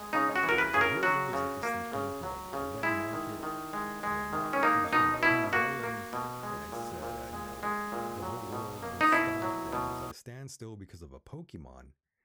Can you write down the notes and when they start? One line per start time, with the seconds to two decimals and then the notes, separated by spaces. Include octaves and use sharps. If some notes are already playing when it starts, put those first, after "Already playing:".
Already playing: G#3
0.13 C#3 D#4
0.36 F#4
0.43 E3
0.49 A#4
0.58 B4
0.74 C#3 G#4
0.81 A#4
1.03 F#3 F#4
1.33 C#3
1.63 A#3
1.93 C#3
2.23 F#3
2.53 C#3
2.83 G#3 E4
3.13 D#3
3.43 D#3
3.73 G#3
4.03 G#3
4.33 D#3
4.53 C#4
4.63 A#3 D#4
4.93 B2 D#4
5.23 B2 E4
5.53 A#3 F#4
5.83 A#3
6.13 B2
6.43 G#3
6.72 A#2
7.02 A#2
7.33 G#3
7.63 G#3
7.92 A#2
8.22 F#3
8.53 B2
8.82 A#3
9.01 D#4
9.12 B2 E4
9.42 F#3
9.73 B2